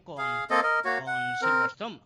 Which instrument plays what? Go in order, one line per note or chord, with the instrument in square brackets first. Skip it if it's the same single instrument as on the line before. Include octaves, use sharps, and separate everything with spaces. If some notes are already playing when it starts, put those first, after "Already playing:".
[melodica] G#4 F5
A#3 C4 A4 D#5
A#4 D#5
A#3 F#4 C#5
F#5
C4 A#4